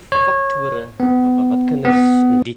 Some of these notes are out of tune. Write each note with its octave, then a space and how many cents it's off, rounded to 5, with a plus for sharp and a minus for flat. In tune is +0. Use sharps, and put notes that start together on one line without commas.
C#5 -20
B3 +30
B3 +20